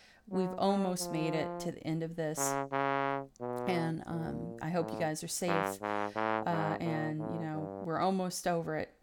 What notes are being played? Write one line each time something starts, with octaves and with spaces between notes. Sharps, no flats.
F#3
G3
F3
C#3
C#3
B2
A#2
A2
G2
G#2
A2
G#2
A#2
A2
G2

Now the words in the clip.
We've almost made it to the end of this. And um, I hope you guys are safe. Uh, and, you know, we're almost over it.